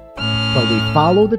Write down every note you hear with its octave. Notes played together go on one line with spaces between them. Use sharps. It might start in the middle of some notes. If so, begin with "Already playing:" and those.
A2 C#4 F6